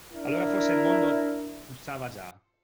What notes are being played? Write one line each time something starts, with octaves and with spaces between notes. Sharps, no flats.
D4 E4 A#4